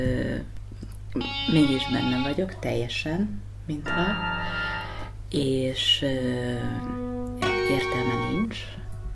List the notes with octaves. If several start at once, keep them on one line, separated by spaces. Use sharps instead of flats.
C#4
D#1 F2 A5 A#5 F6
B3
F#4 A#4 G5 C#6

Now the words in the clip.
mégis benne vagyok teljesen, mintha, és ö, értelme nincs.